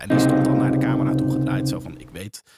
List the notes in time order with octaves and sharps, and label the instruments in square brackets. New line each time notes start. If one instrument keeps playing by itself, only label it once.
[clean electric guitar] C#2 C3 D#4